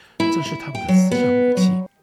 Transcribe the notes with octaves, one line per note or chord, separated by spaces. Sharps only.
E4
E4
G5
F#3
B3
F#3